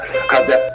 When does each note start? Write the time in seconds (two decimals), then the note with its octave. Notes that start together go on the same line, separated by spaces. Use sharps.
0.14 C5